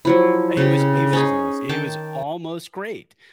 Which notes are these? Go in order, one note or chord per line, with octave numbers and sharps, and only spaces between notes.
F3 F#3 E4
C#3 G4
C#4 D#4 G#4
D#3 G5 A5 D6